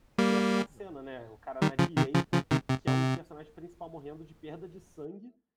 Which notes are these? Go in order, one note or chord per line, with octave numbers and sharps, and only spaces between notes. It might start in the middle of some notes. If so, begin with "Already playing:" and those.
G3 A#3
D#3 G3
C#3 F3
C3 D#3
C#3 F3
C#3 F3
C3 D#3
C3
C3